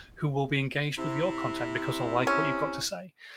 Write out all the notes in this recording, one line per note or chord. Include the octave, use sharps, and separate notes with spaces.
C3 E4
C#4